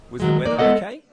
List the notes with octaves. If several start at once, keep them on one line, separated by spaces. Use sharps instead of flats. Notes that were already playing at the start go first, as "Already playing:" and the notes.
D#3 F#3 G#3
A#3 D5
G#3 B3 A4 D#5 F#5